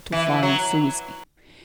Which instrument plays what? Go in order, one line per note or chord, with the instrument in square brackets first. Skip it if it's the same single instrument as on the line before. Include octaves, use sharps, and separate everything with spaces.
[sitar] E3
E3
F#3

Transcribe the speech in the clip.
to find Susie.